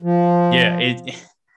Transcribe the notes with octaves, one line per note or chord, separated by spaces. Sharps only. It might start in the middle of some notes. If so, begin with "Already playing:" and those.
F3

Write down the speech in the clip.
yeah, it